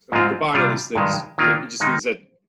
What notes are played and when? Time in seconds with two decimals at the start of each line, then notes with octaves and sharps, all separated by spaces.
0.12 G#2 F3 G#3 C4 F4
0.54 C3 G3 D4 F4
0.95 G2 D#3 G#3
1.38 D#3 A#3 D4 F4
1.80 D#3 G#3 D#4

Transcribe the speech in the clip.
I mean, you combine all these things, it, it, just means that